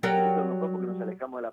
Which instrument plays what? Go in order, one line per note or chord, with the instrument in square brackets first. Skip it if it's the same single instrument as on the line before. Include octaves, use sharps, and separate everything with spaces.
[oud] F#3 G3 A#4